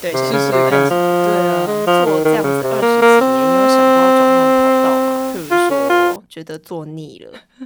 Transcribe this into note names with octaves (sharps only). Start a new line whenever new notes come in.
C3
C#3
C3
C#3
F3
G#3
F3
D#3
D#3
D#3
C#3
C3
A#3
A#3
C4
F4
C#4
F4